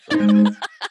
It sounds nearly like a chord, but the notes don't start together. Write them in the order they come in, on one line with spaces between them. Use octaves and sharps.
D#4 C5 G#3